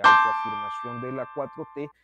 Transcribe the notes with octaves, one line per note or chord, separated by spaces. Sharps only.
A5 C6 D6 G6